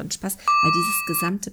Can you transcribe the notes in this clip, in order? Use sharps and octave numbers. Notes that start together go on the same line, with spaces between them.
D6